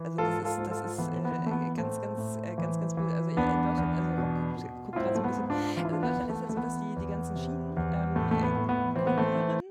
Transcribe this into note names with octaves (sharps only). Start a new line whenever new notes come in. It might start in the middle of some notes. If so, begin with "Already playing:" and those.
Already playing: E3
G#2 F4 A4
F4 A4
G#2
F4 A4
E3 B3
B3
E3
A3
B3
A2 A3 C4
A2
E3
E3
E2 B3 D4
E2
B2
B2
F4
G#2 C4 E4
A3
B3
G#2
D4 F4
E3 F4
E4
D4 F4
B3
E3
A3
A3
E3 B3
E2
C3
E2
A2 A3
A3
B3
A2
B3
E3 C4
B3
A3 C4
E3